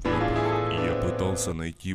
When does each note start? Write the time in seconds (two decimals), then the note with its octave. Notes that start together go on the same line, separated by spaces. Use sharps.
0.05 A2 E3 B3 D4
0.13 G#4
0.20 D4 F4
0.35 E4 G#4
0.45 A4
0.51 E4 G#4
0.77 B3 D4
0.88 C4